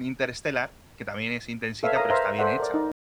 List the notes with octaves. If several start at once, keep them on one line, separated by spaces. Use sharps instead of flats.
A4 B4 C#5 E5 F5
A#4 C#5 F5 A#5 D#6
B4 C5 E5 F5 A#5
A4 C5 D5 E5 F#5
A#4 D5
D#4